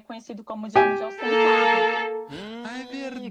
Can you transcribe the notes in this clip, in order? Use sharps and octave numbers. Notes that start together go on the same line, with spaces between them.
G4 G#5
A#3 A4